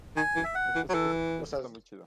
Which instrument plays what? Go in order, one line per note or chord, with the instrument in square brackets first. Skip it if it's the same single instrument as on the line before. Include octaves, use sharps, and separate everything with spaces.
[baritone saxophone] D#3 [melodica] G#5
[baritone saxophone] E3
[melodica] E5
F#5
[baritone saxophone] E3
F#3
[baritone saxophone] E3 [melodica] A4